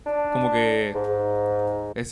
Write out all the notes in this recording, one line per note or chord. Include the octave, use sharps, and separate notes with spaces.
D4
G#2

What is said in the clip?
Como que es